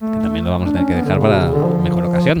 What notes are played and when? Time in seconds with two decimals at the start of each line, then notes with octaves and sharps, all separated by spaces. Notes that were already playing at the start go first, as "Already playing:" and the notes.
Already playing: A3
0.66 D4
0.75 C#4
0.93 B3
1.05 D3
1.17 C#3
1.29 B2
1.40 C#3
1.52 D3
1.64 F3